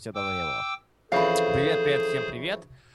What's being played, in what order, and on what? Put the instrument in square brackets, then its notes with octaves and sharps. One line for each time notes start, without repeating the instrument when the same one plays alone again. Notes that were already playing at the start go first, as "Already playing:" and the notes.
[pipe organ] G5 D6 E6
[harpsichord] F2 C#3 E3 [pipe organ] G#4 C5 [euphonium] A4 [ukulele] F5 B5